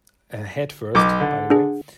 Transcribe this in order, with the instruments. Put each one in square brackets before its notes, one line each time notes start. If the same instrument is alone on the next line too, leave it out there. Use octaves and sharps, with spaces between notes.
[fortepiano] B1 D6
D3
[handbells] D4 G#4